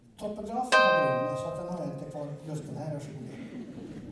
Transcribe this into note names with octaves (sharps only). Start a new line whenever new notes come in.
C5 D#5 G5